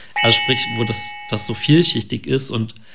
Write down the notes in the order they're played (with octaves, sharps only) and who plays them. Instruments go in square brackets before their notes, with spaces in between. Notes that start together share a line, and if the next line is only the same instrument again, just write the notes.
[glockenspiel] G#5 A#6 B6 C#7 E7 F#7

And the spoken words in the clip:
also sprich, wo das, das so vielschichtig ist und